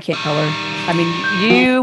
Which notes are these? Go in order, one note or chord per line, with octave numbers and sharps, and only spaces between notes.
D#3 G3
G6
F3 A3 F4 F#4 G#4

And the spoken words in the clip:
can't color. I mean, you